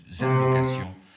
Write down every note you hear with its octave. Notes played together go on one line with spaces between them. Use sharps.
C3